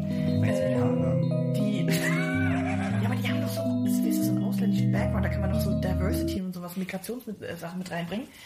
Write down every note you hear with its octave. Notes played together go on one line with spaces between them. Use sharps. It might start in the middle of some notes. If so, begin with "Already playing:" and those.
Already playing: F#2 D#3 G3 B3 D#5 E5
B3
B3
B3 C5
C3
B4
E3
C3 C5
B3
D#5
C3
C4 D#5
E3
G4
E3
C4
G2
G2
G3
A2
B3
B3 E5
B3
E5
B3
G3
D#4
B2
G3
G3
B2
E2 D#5
E2
D#3
A3 D#5
C4
E2
E4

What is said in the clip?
Äh, Mexikaner. die ja, aber die haben doch so, weißt du, so einen ausländischen Background, da kann man noch so Diversity und sowas, Migrationssachen mit reinbringen.